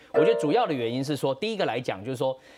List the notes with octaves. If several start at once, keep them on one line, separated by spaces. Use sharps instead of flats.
A#4 C5 D5 E5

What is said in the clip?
我觉得主要的原因是说，第一个来讲就是说，